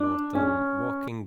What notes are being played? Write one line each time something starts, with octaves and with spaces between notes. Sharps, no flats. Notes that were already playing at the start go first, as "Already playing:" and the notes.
Already playing: D4
C#4